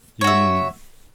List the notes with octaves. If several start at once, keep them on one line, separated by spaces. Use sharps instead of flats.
F#4 C#5 E5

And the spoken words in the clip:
ihn